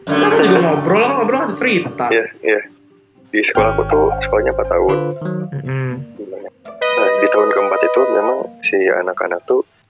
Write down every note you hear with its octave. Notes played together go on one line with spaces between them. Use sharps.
F#2 D3 A3
G#1 C#4 G5 F6
C5
D3 F4 B4
D#3 F#3
B4 D#5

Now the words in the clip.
Kita kan juga ngobrol, kan ngobrol ada cerita. Iya iya. Di sekolahku tuh sekolahnya 4 tahun. Mm-mm. Nah, di tahun keempat itu memang si anak-anak tuh